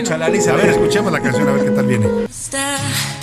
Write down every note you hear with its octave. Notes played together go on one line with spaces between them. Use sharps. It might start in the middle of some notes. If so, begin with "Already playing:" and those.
Already playing: B3 A#4
A#2 G#4
B1 G#4
A#3
G#3 B4
G#3
A#4